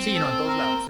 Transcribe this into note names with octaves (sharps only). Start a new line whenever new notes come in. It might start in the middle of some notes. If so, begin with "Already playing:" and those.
Already playing: C4
A4
A#4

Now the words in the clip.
Sí, no, en todos lados.